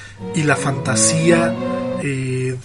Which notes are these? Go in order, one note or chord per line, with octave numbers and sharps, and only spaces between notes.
A2 F#3 A#4
C#3 E3 B4
A2 E3 C#5
A#2 F#3 C#5
B2 F#3 C5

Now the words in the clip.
y la fantasía eh,